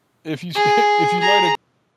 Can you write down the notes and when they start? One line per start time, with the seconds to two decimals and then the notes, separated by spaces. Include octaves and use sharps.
0.55 G#4
1.19 G#4 A#5